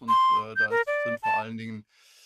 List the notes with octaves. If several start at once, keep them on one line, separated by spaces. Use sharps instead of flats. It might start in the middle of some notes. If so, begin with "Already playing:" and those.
C6
G6
A#4
D5
A5